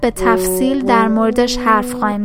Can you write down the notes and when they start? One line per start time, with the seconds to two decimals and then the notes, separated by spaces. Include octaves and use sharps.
0.19 F#3
0.83 G3
1.16 B3